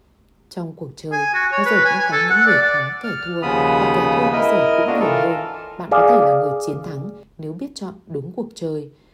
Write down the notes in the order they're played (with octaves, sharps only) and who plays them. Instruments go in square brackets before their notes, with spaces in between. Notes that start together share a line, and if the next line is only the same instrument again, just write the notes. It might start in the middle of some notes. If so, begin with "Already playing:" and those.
[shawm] G#5
F#4
C#5
B4
G#5
G#5
A4
F#5
D5
D5
[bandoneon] F6
D#2 C#3 F3 B3 B5 D#6
E4 A#4 D#5
A2 D4 F4 F#4
E3 F4 A4 A#4
[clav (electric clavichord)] G#4 D5 F5